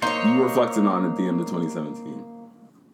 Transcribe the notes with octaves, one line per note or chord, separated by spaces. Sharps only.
A#3 D#4 C5 C#5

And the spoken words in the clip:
you reflecting on at the end of 2017?